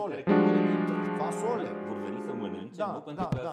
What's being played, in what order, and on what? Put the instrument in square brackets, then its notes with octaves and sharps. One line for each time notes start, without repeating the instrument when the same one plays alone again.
[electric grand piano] F3 G3 G#3 D4 F#4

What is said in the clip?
Oameni care cumpără timp. Fasole. Vor veni să mănânce, da, nu pentru da, că da.